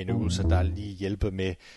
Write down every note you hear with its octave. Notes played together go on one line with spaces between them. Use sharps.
A#2
F2
F#2
E2
F2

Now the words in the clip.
en øvelse, der lige hjælper med,